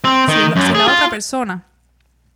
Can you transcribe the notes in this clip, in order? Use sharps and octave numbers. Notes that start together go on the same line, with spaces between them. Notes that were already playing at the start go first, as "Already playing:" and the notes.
C4
D#3
F#2
G#4
F4